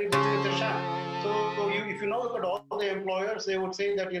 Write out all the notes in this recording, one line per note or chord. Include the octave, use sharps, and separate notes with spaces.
C#3 F3 A4 C6 C#6